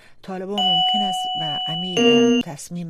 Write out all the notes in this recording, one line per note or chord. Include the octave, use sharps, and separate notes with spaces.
F#5 F#7
A#3 B3 F7